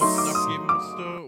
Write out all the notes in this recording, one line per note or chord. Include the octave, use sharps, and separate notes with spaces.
F#3 A3 D#4 C6
D6
D#6
D6